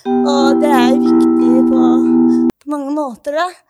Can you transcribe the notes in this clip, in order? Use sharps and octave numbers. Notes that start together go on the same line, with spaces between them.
B3 G4 G5
E4
B3
E4
B3
E4
B3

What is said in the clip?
Og det er viktig på, på mange måter, da.